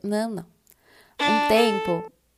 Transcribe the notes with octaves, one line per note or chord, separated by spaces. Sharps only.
D4
A4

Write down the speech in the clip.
Não, não. Um tempo